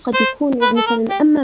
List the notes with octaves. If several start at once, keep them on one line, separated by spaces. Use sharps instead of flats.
C5
B4
A4
A#4
G4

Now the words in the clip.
قد يكون يعني مثلا أما